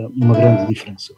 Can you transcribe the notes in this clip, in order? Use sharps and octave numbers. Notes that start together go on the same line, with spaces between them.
A#3 D4
E4
G3 D4